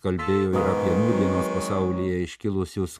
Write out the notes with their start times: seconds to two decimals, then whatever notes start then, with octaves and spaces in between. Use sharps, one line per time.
0.19 F4 A4 B6
0.53 E1 G#2 D#3 G#3 B4 F5 D#6
1.10 F#3 C4 C#5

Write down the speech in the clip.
kalbėjo ir apie nūdienos pasaulyje iškilusius